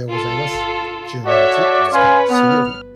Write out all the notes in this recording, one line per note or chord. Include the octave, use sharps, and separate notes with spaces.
F4 A4
F#4 A4 C#5 D5 E5
C#4 B4 F5 G#5 C6
B3 F6